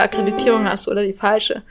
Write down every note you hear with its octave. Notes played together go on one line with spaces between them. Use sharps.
A3 G4
G4
C4
E5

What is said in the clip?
Akkreditierung hast oder die falsche.